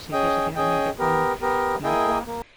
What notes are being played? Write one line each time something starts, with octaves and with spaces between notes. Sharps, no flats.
C#4 G#4 D#5 G5
C#4 G#4 D#5 G5
B3 G4 A#4
B3 G4 A#4
A#3 E4 G#4 D#5 G5
A#3